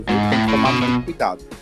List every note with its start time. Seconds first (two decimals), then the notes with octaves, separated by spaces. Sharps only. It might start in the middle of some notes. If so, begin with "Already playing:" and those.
0.09 G#2
0.32 A2
0.48 A2
0.65 B2
0.82 B2